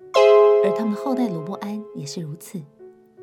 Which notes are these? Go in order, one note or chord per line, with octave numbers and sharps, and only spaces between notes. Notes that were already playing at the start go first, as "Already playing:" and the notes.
G#4 C5 E5 C6